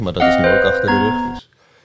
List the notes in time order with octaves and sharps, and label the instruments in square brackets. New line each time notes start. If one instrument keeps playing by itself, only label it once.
[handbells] C4 D#5 F5 F#5
B4 C5
B3 A#5 G#6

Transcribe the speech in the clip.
Maar dat is nu ook achter de rug. Dus